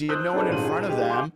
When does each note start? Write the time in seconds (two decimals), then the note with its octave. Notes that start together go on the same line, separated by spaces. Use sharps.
0.08 C5 D#6 E6 F#6 G6
0.33 C4 D4 D#4 G#4 A4 B4
0.49 D#1 G#2 C#4 F4 D#7 F#7
0.64 G#4
0.89 G#3 D#4 G4
1.09 F5 G#5 C6 D6 G6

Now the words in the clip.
He had no one in front of them,